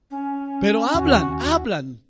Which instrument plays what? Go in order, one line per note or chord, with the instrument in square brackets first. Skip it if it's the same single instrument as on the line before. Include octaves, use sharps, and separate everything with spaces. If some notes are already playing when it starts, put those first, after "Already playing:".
[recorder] C#4
[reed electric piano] D#2 [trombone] F#4